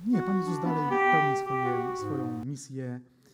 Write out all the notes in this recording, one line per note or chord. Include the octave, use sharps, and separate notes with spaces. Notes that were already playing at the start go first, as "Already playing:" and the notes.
F#4
D4
B3
G4
G4
F#4
G#2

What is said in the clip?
Nie, Pan Jezus dalej pełni swoje, swoją misję